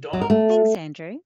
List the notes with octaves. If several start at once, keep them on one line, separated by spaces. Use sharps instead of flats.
F#3
A#4
A3